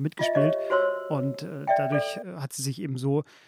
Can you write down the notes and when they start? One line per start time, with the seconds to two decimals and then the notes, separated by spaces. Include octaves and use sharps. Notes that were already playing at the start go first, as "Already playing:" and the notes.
0.19 F4 D#5 E5
0.35 G4 C#5 D#5
0.70 F#4 C5 C#5 C6 E6
1.67 D5 E5 G5
1.92 A4 D5